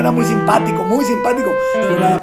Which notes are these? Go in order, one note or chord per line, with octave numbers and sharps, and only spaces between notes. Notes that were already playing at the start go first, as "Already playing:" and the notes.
Already playing: E3
G4
D3
E3 A4
B4
C5
A3
G3
F3
E3 G3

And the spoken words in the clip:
era muy simpático, muy simpático. Nos la